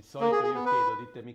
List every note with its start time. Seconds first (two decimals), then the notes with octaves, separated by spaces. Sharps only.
0.20 A#3
0.32 G#4
0.43 G#4
0.54 B3
0.65 B4